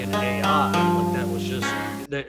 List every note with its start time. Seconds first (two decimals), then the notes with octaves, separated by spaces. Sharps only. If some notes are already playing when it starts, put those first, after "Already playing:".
Already playing: G2
0.13 G#3
0.44 G3
0.74 F3
1.62 G#2 C#4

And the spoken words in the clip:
an AI. Like that was just that